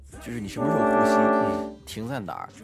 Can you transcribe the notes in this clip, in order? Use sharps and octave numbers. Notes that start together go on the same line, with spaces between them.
A3 C#4 D4 G4